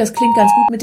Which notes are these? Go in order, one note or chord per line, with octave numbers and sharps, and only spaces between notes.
A#5
G#5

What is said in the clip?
das klingt ganz gut mit